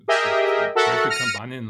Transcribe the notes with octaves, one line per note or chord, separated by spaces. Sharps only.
G4 G#4 A#4 D#5 E5 G5
F#4 A4 A#4 E5 F#5
F6 A#6 C#7 D#7